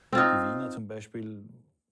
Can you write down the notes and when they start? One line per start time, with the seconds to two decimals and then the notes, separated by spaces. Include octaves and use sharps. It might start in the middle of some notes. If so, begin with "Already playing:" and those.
0.13 C4
0.15 F4
0.18 D#4